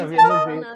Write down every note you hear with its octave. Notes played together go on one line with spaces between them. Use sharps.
A5
A#4
D#5